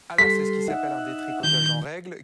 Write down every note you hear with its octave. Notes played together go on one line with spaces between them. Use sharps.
G3 A4 C6 B6
D#4 E5 F#5
D#3 G6